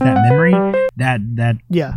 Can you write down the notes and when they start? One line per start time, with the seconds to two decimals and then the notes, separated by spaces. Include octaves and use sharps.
0.01 C4
0.16 F#5
0.30 B4
0.53 G3
0.74 C5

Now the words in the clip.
that memory, that that Yeah.